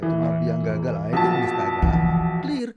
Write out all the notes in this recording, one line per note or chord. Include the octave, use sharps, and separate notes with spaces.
E3
A#1 B2 A5
E3 F3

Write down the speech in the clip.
itu nabi yang itu. gagal, ah itu menista agama. Clear